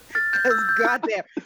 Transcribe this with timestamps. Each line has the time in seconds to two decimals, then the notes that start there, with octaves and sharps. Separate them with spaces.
0.15 F6 A6
0.33 G6
0.51 E6
0.69 G6